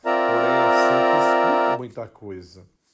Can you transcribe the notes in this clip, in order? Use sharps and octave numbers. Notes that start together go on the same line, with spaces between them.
C4 F4 A#4 D5 E5 A#5